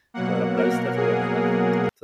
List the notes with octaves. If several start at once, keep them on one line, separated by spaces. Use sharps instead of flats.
B2 F#3 A#3 F#5
A#4
G#4